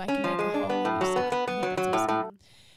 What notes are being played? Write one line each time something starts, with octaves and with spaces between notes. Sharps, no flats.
C#4
F3
G#3
D4
B3
A2
F#3
B3
B3
B3
F#3
F#3
A2
A2